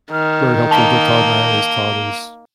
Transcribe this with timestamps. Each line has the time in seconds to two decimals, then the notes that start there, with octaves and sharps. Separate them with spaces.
0.12 D#3 F6
0.71 A#3 A5 G7